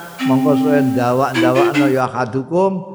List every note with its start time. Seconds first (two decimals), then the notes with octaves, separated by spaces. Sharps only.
0.19 C4
1.35 E4
1.55 F4
1.74 D4